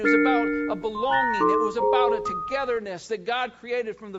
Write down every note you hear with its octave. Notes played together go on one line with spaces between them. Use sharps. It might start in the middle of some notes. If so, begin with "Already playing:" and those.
D4 A#4 F6 A6 C7 C#7
C6
A#5 F#6 A6 A#6
D#4 A4 C6 D6
G#4 C5 A#5
D#6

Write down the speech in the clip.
It was about a belonging, it was about a togetherness that God created from the